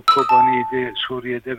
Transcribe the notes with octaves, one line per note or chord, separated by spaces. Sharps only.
E6
D#6
A5